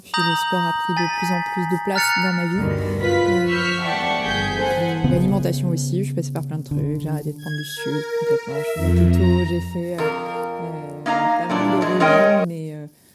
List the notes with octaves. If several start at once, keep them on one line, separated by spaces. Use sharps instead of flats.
A#5 D#6 G6 A#6 F#7
D#6 F#7
G#5 A6 B6
A#5 F6 F#6 A6 C#7 F7
D2 G2 B2 D3 D#3
F#2 F4 B4 B5 B6
C#6 E6 F6 G6 B6
D5 E5 F#5 G5 A5 C#6
G1 G#4 G6 G#6 B6
A4 C5 F#5 G#5
C#3 B3
D3
G#6
A#4
E5
F2
A#5
F2 A#4
A#3 D#4 F5 A#5
A#2 E3 D4
E2 G#3
G#3 C#4 A#4 C#5 D#5 G5